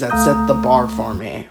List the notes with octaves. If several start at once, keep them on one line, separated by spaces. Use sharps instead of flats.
C#2 A3 F5 A#5 D#6 G6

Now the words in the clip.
that set the bar for me